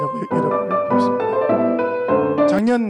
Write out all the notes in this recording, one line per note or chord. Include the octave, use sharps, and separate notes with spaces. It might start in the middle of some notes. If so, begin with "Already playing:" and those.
Already playing: C5 C6
C2 B2 G3 B3 B4 B5
D5 D6
D5 D6
B2 G3 B3 B4 B5
A4 A5
C5
D5
B2 G3 B3 E4 E5
B4
F#2 D3 A3 C5
D4 D5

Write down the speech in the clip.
여러분을 뵙습니다. 작년